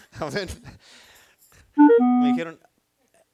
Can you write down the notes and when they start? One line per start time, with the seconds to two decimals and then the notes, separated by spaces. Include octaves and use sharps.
1.78 D4
1.89 A#4
1.99 B3